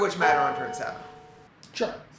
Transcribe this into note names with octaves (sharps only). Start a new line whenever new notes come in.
A4 A#4 F#5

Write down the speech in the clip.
which matter on turn 7 Sure.